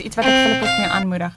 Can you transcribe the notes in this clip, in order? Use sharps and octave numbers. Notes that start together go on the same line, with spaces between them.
C4
F5